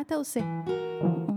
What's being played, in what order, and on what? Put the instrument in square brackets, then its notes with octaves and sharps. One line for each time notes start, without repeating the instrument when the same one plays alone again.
[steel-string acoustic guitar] E3
F#4 A#4
[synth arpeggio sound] D3 E3 F3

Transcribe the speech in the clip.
אתה עושה? הוא